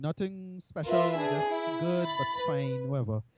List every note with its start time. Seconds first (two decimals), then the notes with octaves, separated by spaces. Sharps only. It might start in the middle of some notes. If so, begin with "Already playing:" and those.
0.86 F4 A#4 B4 E5
1.16 D4 G#4
1.49 E4
2.00 B5 A6
2.36 B4